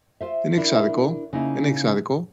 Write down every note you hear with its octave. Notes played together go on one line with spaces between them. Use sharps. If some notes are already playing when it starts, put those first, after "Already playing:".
F4 C5 E5
D4 E4 A#4
C#3 A#3 D#4 E4